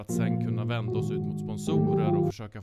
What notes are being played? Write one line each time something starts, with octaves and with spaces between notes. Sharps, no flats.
A#2 F3 A#3 F4
G#2 D#3 G#3 F#4
G#2 D#3 F#3 A3 G4
G4
F4